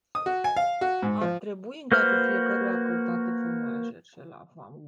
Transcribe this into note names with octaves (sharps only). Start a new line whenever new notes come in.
D#6
F#4
G#5
F5
F#4
G#2
F3
A#3 F#4 B4 C5 F6